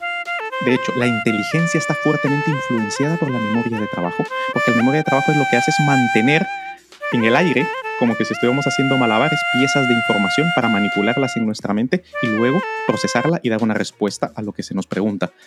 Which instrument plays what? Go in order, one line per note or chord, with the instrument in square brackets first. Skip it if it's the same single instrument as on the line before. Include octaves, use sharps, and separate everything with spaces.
[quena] F5
F5
A4
C5
A4
C5
F5
F5
D5
A4
C5
A4
C5
A4
C5
A4
A4
C5
A4
C5
D5
G5
G5
D5
A4
C5
A4
A4
C5
A4
D5
F5
F5
D5
C5
A4
C5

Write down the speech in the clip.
de hecho, la inteligencia está fuertemente influenciada por la memoria de trabajo, porque la memoria de trabajo es lo que hace es mantener en el aire como que si estuviéramos haciendo malabares, piezas de información para manipularlas en nuestra mente y luego procesarla y dar una respuesta a lo que se nos pregunta